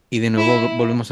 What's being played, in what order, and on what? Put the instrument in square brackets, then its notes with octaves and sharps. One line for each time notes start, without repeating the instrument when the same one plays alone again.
[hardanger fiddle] E4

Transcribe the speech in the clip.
Y de nuevo volvemos